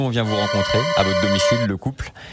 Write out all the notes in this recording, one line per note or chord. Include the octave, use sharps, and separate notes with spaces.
D5 B5 C6 F#6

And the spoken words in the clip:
on vient vous rencontrer à votre domicile, le couple,